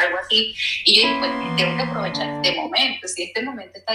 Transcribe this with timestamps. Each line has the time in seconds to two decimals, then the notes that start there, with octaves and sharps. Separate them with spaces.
1.01 A#3 B3 C#4 E4 C6
1.41 E3
2.13 D3 A#3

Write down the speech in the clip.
algo así y yo dije pues tengo que aprovechar este momento, si este momento está